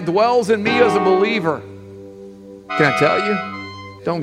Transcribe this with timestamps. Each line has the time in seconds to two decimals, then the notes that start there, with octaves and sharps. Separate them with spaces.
0.66 G#3 D#4 F#4 G4
2.70 E5 F#5 C6 D#6
3.53 C6